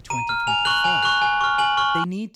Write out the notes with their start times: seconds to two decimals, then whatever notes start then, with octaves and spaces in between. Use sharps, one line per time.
0.10 A#5 D#7
0.29 F6
0.47 G#5 F7
0.65 C#6 F#6 F#7
0.84 G#5 F7
1.03 C#6 F#6
1.21 G#5
1.41 C#6 F6
1.58 G#5 F#7
1.77 C#6 F6